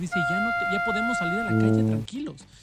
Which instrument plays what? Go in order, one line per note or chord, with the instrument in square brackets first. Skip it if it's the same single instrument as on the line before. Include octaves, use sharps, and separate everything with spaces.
[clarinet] F5
[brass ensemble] A2